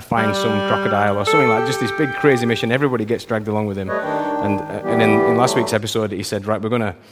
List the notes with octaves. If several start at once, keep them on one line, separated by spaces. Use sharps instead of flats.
G3
A4
G4
G3 A3 B4 C#5 D#5
D#3 D4 G5
E3 G3 B3 G4
F#3 A3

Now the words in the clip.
find some crocodile or something like just this big crazy mission. Everybody gets dragged along with him. And, uh, and in, in last week's episode, he said, Right, we're going